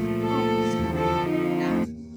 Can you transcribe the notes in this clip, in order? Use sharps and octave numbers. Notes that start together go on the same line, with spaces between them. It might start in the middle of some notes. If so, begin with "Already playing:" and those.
Already playing: A#2 F3 A3
A4
F2 D3 F3 A4
D#4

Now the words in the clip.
with Nav,